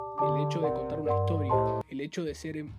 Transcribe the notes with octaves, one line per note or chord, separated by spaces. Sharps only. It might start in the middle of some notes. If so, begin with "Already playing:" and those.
Already playing: G4 D5 A5 D6
D3 G4 D5 A5 D6
C3 A#4 D5 F#5 C6
G2 A#4 D5 F#5 C6
A2 G4 C5 D#5 A5 C6